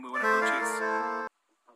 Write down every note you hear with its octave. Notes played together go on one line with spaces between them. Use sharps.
D5
A3 C5 E5
E4 D5 F5
A3 A#4 D5
E4 A4 C5
A#3